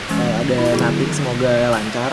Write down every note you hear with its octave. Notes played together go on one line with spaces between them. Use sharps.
E3 G#3 C#4
E4
F#4
D3 F#3 B3 E4 G#4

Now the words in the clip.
Eh, ada nothing semoga lancar